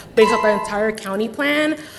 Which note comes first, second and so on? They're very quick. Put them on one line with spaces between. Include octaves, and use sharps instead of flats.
E5 B5 C6 A5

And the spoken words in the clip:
based off the entire county plan.